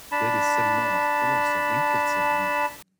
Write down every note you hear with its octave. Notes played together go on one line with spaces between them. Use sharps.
D4 A5 B5